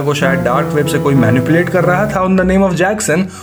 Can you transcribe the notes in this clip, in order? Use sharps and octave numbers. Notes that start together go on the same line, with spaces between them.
F3
E3
E3
E3
C3
D3